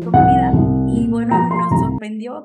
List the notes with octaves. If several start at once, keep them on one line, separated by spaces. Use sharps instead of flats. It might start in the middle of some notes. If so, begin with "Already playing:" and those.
Already playing: F3
C2 F#5
C2
A#2
F3 A#5
C6
C2 A#5